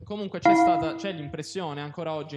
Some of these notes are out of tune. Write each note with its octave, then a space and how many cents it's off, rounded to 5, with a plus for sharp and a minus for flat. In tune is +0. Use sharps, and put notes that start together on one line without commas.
E4 +0 F5 +0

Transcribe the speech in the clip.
comunque c'è stata, c'è l'impressione ancora oggi